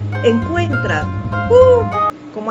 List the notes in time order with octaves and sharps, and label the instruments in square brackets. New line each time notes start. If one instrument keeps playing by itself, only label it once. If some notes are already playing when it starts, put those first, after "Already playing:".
Already playing: [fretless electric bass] G#2
[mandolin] C5 F#5
[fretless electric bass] F#2 [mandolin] F4
[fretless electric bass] G#2
[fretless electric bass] A#2 [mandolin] C5 F5
[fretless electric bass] G#2
[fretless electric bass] F#2 [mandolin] F4
[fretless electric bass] G#2
A#2
[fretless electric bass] G#2 [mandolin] C5 F5
[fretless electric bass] F#2
[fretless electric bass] F#2 [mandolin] F4
[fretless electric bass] G#2
[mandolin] G#4 D#5 F#5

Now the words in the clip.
encuentran uh, cómo